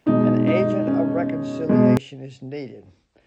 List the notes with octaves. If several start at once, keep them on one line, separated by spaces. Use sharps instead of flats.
B2 G#3 D#4
D#4
C#4
B2 G#3